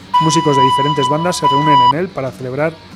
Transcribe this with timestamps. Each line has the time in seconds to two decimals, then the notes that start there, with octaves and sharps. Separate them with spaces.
0.14 B5
1.44 B5